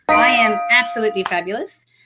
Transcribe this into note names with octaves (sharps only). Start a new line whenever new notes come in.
D#4 F5 D#6 B6 D7